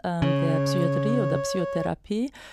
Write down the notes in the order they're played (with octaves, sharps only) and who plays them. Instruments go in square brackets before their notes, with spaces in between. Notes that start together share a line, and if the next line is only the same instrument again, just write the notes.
[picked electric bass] C#3 [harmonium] C#5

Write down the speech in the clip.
ähm, der Psychiatrie oder Psychotherapie,